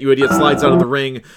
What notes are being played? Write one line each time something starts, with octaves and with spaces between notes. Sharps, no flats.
F6
C2 E6
C3 F3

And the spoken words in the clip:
You idiot! Slides out of the ring,